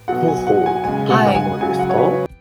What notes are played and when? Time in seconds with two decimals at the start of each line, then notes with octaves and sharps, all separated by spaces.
0.08 B2 F#3 F#5
0.28 G#5
0.47 F#5
0.66 G#5
0.84 C#3 G#3 G#5
1.10 F#5
1.35 G#5
1.60 C#3 F#3 G#5
1.79 F#5
1.90 C#5
1.98 B4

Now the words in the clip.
ほうほう。どんなんなんですか、こ